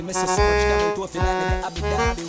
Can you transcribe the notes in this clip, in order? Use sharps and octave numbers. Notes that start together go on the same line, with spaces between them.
F#3
F#3
G#3
F#3
G#3
A#3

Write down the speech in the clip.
Me so so much camel toe feel like me the Abu Dhabi.